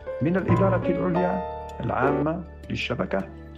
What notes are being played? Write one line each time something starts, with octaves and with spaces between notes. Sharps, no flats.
C5
A#1 F#3 B5 C6
C#4 C#5
A#4 D#5 F5 A5
B3 C#4 D4 F#4 G4 A4